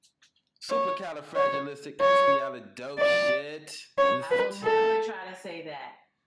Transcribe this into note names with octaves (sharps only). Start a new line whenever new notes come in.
C#5
C#5
C#5
D5
C#5
B4
A4